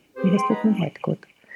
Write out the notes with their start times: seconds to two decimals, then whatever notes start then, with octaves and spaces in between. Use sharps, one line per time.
0.17 C4 G4 G#4 B4 C5
0.36 G#4 G5 C6
0.49 B4 C#5 D#5 F#5 A#5 B5
0.63 C4 D#4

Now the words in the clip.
und was tut mir heute gut